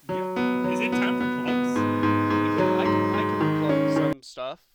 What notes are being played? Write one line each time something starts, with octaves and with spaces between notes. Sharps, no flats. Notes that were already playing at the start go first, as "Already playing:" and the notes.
F#3
B3
F#3
B3
B3
B3
G#2
G#2
G#2
F#3
G#2
G#2
D#3
C#4
D#3